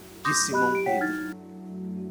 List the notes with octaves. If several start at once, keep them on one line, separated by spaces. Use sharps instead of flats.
C6 D6 D#6 G6 A#6
G4 D#5 B5 F#6
G4 D7
C#5 F#5 G5 B6
D#4 F6 G#6 A6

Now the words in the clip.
de Simão Pedro.